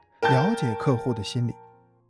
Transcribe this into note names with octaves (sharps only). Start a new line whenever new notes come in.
A#4 G5 A5 G6